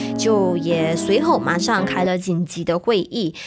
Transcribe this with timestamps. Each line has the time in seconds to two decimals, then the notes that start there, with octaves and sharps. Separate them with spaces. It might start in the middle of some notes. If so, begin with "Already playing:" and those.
Already playing: A#2 G#3 C#4
0.70 G#2 G3 A#3 E4
1.78 F2 C#3 F3 G#3 C4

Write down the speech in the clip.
就也随后马上开了紧急的会议。